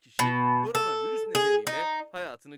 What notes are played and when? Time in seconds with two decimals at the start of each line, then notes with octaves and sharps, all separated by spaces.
0.19 B2
0.75 A4
1.35 G#4
1.67 D#4